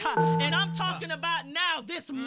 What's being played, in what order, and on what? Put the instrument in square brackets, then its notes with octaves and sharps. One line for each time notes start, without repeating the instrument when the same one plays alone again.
[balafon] E3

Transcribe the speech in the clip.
Ooh, and I'm talking God. about now, this mm.